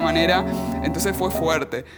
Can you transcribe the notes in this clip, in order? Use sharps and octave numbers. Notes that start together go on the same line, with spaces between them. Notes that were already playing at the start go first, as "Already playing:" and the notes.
D#2 E5
F#3
C#3
D#2
D#2
C#3
D#2
D#2
C3 D#5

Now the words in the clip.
manera, entonces fue fuerte.